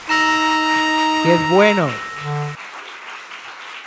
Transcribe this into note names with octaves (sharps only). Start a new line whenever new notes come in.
D#4 A#5 E6 A#6 E7
D3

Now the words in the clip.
que es bueno.